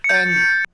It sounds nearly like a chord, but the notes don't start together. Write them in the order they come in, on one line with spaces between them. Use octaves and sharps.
C#7 G6 A6